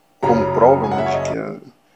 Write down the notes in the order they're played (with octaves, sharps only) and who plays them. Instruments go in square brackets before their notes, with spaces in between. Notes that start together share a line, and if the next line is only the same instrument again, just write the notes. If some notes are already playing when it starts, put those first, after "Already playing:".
[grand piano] F#1 F#2 C#3 A#5
G#5
F#5
E5
C#5
D#5